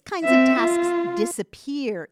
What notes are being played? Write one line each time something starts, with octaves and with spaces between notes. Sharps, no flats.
C4 E5
F4